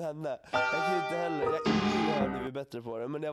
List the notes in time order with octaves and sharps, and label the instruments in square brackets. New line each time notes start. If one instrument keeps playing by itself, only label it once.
[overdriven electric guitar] G4 [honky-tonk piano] D#5 A5 F6
[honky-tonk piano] A#4 D#6
[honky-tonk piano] D2 G#2 [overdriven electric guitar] G4 G#4
[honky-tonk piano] C2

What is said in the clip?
henne. Jag kan inte heller, jag, nu har jag blivit bättre på det, men när jag